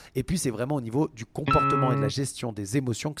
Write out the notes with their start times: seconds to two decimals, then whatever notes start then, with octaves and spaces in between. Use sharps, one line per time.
1.48 C#3 E6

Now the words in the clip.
Et puis, c'est vraiment au niveau du comportement et de la gestion des émotions que